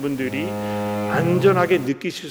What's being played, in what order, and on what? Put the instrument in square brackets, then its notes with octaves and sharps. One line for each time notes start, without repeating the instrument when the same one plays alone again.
[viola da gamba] G#2
[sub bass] C3